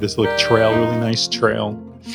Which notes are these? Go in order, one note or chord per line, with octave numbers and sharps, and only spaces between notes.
G4 A#4 D5
A#3 D#4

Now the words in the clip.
this like trail, really nice trail,